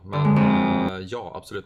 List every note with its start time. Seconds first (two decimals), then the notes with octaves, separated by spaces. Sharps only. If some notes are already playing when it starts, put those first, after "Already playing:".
0.13 D3
0.25 G#3
0.36 F2